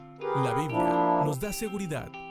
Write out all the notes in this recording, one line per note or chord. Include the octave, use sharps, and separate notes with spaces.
G4 G#4 A#4 B4
F3 A#3 D4 E4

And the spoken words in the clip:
La Biblia nos da seguridad,